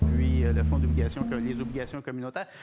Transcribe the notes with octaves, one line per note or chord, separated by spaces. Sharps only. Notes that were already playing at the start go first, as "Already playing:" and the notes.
D#2 A3
A#3